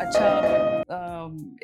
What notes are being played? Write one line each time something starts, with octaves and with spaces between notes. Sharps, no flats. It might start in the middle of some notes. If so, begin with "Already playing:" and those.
Already playing: F5
D#5
D#5